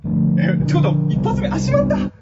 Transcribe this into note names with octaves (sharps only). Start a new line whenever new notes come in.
D3 F3 A3 D4
D3 F3 A3 D4
C3 G3 B3 D4
C3 G3 B3 D4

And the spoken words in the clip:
え、ってことは、一発目、あ、しまった！